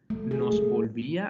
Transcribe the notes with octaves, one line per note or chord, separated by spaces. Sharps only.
A3
G#4
A3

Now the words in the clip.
nos volvía